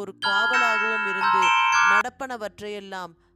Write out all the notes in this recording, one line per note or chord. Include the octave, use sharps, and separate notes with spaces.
A5 B5 F6 G#6 G7
B5 E6 G6 A#6 C#7 E7
A5 A#5 C6 E6 G6
C6 C#7 D7 E7 G7
D6 F6 F#6 G#6 C#7